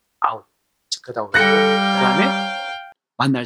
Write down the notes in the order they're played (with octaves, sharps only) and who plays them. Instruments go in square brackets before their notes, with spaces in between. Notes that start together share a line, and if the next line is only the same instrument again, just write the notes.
[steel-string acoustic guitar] D3 A4 [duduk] G3 [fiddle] F5 G5 [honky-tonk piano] F#6 A#6 C#7
[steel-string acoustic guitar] C#5 A#5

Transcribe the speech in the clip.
아웃 체크아웃하고 그 다음에 만날